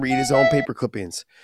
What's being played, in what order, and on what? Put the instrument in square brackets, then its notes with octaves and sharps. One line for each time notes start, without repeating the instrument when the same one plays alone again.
[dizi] F#5
E5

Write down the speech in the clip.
read his own paper clippings.